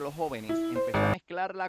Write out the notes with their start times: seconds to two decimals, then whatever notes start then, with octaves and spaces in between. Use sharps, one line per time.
0.49 E4
0.76 C5
0.94 G#1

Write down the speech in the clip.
los jóvenes, empezó a mezclarla